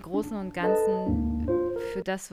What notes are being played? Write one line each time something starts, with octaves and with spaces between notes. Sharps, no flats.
D4
A4 B4 D#5 A5
D2 G#2 A#3 D4
F4 C5
A#4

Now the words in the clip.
Großen und Ganzen für das,